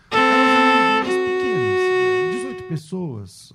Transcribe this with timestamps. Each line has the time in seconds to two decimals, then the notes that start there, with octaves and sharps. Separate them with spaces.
0.12 C4 A4
1.05 F#4